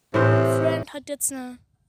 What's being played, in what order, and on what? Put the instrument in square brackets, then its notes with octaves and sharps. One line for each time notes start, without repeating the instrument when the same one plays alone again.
[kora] A2 E3 C5 [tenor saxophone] C3